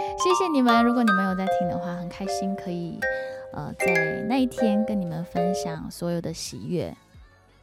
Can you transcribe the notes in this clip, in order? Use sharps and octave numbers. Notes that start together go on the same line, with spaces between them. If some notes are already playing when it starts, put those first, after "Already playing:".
Already playing: G4 D5 G5 G#5
C6
A#5 D6
A#4 D5 F5 D6 F6
D#6 G6
C5 F5
G4 D5 F5
C5 D#5 G5 G6 A#6
G4 C5 D#5 G5 C7
D7
G#6 C7
C5 D#5 G5
G#4 D5 F5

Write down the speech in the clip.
谢谢你们，如果你们有在听的话，很开心可以呃在那一天跟你们分享所有的喜悦。